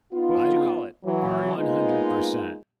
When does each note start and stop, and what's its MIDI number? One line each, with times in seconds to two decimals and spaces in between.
0.12 0.84 59
0.12 0.84 63
0.12 0.84 65
1.04 1.55 52
1.04 1.55 54
1.56 2.57 56
1.56 2.57 58
1.56 2.57 59
1.56 2.57 63
1.56 2.57 65